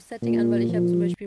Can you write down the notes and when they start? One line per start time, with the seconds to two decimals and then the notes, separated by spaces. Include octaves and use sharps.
0.22 A#2
0.69 F3